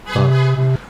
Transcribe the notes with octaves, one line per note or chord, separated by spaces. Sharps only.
C3
C3